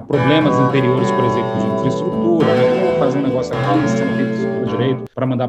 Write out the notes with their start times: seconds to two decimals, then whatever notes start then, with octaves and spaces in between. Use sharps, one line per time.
0.13 C3 E3 G3
0.41 B2 E3 G3 D4
0.69 A2 E3
0.97 A2 G3 D4 F#4
1.26 B2
1.55 G3 C4 E4
1.83 E3
2.12 A3 D4
2.40 B2 E3
2.67 B3 E4
2.96 E3
3.25 B3 D4
3.53 A2 C3
3.63 G2
3.74 A2
3.82 F#3 A3 C4
4.10 A3
4.38 D4 G4
4.66 G2 B2